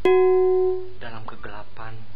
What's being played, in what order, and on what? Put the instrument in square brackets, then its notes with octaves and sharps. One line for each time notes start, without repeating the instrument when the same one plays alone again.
[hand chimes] F#4